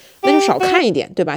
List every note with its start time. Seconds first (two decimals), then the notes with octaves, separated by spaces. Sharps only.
0.24 G4
0.60 F#4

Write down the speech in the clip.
那就少看一点，对吧？